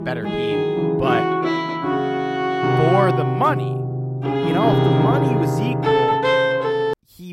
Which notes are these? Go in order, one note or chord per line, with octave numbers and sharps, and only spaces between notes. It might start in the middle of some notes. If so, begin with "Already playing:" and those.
Already playing: E3 G#3
E3 G#3 G#4
D#3 F#3
C#3 E3
C#3 E3 F#4
E4
C#3 F#4
C3 D#3
C3 D#3
C3
C#3 G#4
C#3 E3
C3 D#3
C#3
D#3
C#3
C#3 A4
C5
A4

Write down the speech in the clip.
better team, but for the money, you know, if the money was equal, he